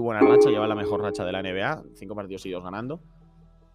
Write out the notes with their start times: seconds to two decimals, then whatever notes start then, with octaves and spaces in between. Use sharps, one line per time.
0.21 D#4 F#4 G#4 G5